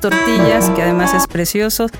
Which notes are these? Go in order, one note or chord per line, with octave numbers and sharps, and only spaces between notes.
E4 C#5
A#2 E4 D5
A5
C#4 A5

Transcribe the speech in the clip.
tortillas, que además es precioso.